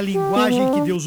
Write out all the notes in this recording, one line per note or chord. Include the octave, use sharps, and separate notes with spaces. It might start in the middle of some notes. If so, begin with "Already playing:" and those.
G4
B3
B3
C4
D4